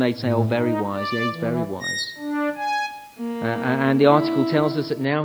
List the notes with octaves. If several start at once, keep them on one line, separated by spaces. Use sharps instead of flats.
A2
D#4
D5
E3
A#6
D4
G#5
A#3
E4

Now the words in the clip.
they'd say, Oh, very wise. Yeah, he's very wise. Uh, and the article tells us that now